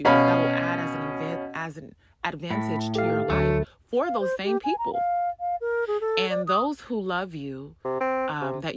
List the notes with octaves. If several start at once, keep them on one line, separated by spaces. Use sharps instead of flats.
B2 C#4 F5 B5
A2 B5
G4 A4 F5
D2 D3 F#3 A3
F5
C5
G4
G#5
A#5
F5
F5
A#4
G#4
A4
D5
D#6
C3
C4
C3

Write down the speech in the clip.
you, that will add as an inv- as an advantage to your life for those same people. And those who love you, um, that